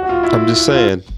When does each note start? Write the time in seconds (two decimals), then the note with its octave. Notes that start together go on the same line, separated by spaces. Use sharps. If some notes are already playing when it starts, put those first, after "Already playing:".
Already playing: F#4
0.09 F4
0.23 E4
0.70 F4